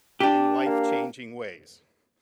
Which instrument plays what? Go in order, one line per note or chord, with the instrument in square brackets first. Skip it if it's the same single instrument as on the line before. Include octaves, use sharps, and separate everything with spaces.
[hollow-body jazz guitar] D4 G4
[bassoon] A#3